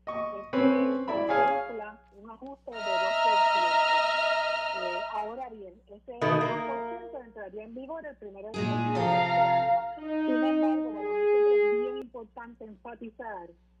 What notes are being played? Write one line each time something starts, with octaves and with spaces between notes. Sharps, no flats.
D#5 C#6
C4 C#4 B4 C#5
E4 D5 E5 B5
G#4 C#5 F5 G#5
D#5 E5 A#5 F6
B2 D#3 A3
A#3
A#2 G#3 G#4
C3 F3 A4 F5 A#5
D#4
G#4